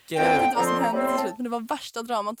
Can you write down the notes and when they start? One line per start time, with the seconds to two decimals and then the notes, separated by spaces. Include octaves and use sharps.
0.15 F2 D3 F3 C4 G5
0.54 F2 D3 F3 C4 A#5
0.67 C6
0.79 A#5
0.92 A2 G3 C4
1.06 C6
1.18 A5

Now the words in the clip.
Men Jag vet inte vad som hände till slut men det var värsta dramat.